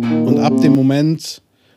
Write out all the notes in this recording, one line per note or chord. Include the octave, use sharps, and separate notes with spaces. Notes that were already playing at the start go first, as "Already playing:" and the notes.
Already playing: A#2
D#3
C3
D3
C3